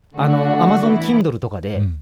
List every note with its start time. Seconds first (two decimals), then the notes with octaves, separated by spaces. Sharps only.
0.16 D3 A3 D4 F#4
0.81 E3 B3 E4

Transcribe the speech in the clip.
あの Amazon Kindle とかでうん。